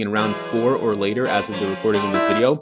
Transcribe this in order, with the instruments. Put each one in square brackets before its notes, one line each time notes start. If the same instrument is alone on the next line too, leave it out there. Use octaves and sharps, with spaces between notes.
[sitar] E3 F#3 G#3
A3 A#3 C4
F3 A#3 C#4
D3 A3 G4
[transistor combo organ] E4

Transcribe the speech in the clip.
in round four or later as of the recording of this video.